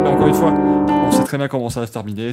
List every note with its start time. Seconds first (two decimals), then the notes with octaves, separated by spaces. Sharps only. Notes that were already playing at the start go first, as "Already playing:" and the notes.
Already playing: D2 D3 G3 D#4 F#4 A#4 C5
0.09 D4
0.18 D2 D3 G3 D#4
0.41 D4
0.64 D4
0.88 D4
1.12 G3 C4